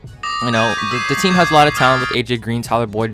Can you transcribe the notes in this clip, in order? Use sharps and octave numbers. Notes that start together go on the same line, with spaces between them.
D6 D#6 A#6
G6 G#6 D#7
C#6 B6
E6 B6 C7 E7
D6 G6 G#6 C7 E7
D6 D#6 F6 A6 D7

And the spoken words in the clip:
you know, the, the team has a lot of talent with AJ Green, Tyler Boyd,